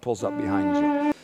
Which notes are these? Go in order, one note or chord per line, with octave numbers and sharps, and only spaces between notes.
D4